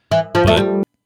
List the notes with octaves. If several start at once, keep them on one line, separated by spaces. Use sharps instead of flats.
E3
F3
A3
G3